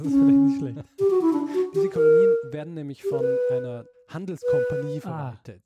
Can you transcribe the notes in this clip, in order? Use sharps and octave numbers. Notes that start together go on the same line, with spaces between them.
D4
C#4
G4
F#4
E4
D4
F#4
G4
A#4
G4
A#4
B4
B4